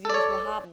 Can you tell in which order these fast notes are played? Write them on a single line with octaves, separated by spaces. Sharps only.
A4 D5 C#5